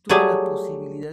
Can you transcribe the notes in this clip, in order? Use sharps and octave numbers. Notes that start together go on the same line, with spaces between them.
F#3 G3 A3 G#4